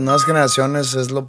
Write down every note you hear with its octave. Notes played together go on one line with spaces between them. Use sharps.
D#6